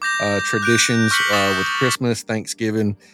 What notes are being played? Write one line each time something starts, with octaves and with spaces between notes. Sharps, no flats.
D6 G6 A#6 F7
F#6 G6 D7 F7
C#6 F6 F#6 B6 C#7 F#7
C#6 D#6 A6 E7 G7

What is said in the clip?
uh, traditions uh, with Christmas, Thanksgiving.